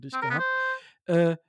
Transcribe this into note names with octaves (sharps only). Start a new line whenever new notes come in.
C4
A#4
B3
C5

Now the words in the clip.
dich gehabt. Äh,